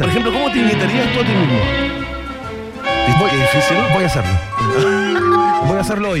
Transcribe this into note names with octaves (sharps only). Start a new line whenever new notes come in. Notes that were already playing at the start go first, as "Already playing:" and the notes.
F#4
F#4
F4
G#3
C#2
A#3
B3
B1
C5
C#4
C#5 G5
C#6
G4
G#3
F4
D6
G#5
E5
B3